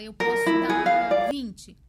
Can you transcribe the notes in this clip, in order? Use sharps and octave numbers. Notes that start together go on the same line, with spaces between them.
A#4
E4
G#4
F5
D5